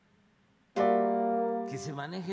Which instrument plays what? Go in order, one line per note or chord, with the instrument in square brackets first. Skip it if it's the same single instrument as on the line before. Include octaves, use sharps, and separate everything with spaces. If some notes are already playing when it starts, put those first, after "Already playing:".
[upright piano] G3 D5 [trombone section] A#3 [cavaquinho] F4 F#4 E5